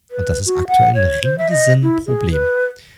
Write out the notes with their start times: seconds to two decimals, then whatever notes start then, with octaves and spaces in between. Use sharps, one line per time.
0.11 B4
0.46 F#4
0.67 F#5
0.95 C#5
1.23 C5
1.38 E5
1.50 D#5
1.83 E4
2.07 G#4
2.32 B4